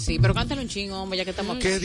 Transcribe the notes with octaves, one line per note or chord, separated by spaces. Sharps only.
A#3
A#2
E3
A#3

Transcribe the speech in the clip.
Sí, pero cántalo un chingo, hombre, ya que estamos ¿Qué aquí.